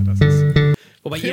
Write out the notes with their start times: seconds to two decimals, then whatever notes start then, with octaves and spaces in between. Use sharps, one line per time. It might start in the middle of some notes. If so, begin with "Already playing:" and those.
Already playing: G2
0.21 D3
0.56 D3